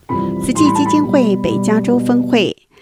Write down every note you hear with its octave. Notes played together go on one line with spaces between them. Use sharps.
F2 C3 E3 G3 B5
A2 E3 G3 C6
B5
A5
B5
B2 G3
B2 G3
B2 G3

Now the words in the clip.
慈济基金会北加州分会